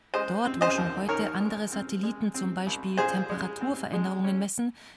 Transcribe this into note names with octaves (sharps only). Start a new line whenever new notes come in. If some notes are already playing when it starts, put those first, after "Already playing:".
G#3 C5 D#5
C4
C5 D#5
D#2
D#3 A#4 C#5
G#3
C4
G#3
C4
C2
A#2 G#4 C5
G#3
C4
G#3
C#4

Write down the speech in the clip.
Dort, wo schon heute andere Satelliten zum Beispiel Temperaturveränderungen messen,